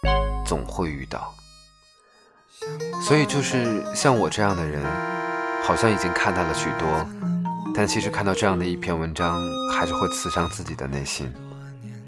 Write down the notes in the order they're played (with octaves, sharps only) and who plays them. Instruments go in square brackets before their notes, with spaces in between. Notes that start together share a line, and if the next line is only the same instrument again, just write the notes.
[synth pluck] G#1 C#5 F#5 C6
[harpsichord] A4
A#4
F4
G#3
C3
G#2
D#5
D#4
F#3
G#5
C#5
[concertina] E4 F4 A#4 G5
[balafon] F3
A#5
D#4
A5
B4
A#4
F4
[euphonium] C4 [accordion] D#6